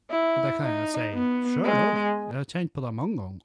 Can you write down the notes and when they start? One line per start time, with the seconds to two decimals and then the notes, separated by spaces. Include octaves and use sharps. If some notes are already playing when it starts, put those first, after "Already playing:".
0.11 E4
0.62 D#4
1.14 B3
1.65 G#3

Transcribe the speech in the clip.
og det kan jeg si sjøl òg. Jeg har kjent på det mange ganger.